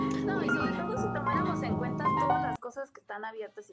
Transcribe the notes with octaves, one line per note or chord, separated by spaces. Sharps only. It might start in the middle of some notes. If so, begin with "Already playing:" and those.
Already playing: F2 C3 D#3 G#3 C#6
F2 C3 D#3 G#3
F6
A#1 A#2 F#3 D#6
A#1 A#2 F#3
C6
A#1 G#2 D#3 F#3 C#6
A#1 G#2 D#3 F#3
F1 F2 D#3 C6
A#5
F#5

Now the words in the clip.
No, y sobre todo si tomáramos en cuenta todas las cosas que están abiertas y